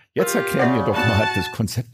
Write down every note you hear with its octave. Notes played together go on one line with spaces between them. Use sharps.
F4 G4 A#4
C#3 D5 E5 F#5
F#4 A5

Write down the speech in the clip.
jetzt erklär mir doch mal das Konzept